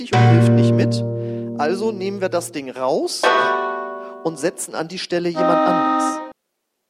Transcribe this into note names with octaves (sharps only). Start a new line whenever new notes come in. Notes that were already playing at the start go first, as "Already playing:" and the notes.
A#2 G3 F#4
G3 A3 B3 F#4
C4 D#4 D#5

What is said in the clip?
dich und hilft nicht mit, also nehmen wir das Ding raus und setzen an die Stelle jemand anders.